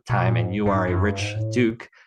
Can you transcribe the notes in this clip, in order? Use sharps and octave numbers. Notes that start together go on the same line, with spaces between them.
B2
A#2
G#2
G2
G#2
F#2
G2
G#2
A2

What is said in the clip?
time and you are a rich duke,